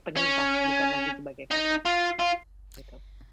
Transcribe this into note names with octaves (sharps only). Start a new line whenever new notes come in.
C#4
D#4
F4
F4